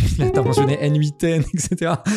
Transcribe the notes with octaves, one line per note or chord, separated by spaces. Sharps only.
F#4
G4
A#4
G#4
C5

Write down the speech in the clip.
tu as mentionné N8N, etc.